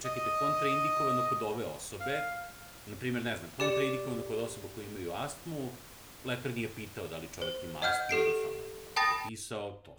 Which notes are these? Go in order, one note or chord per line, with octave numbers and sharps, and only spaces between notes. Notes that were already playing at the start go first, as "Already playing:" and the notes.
D#5
F5
G4 D5 C#7
C5
D#5 F#5 F6 G6
G4 A4 C7 D7
G5 A5 B5 D#6 A6 A#6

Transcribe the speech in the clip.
Čekajte, kontraindikovano kod ove osobe, na primjer, ne znam, kontraindikovano kod osoba koji imaju astmu, lekar nije pitao da li čovek ima astmu, nego je samo, eto, tako prepisao, to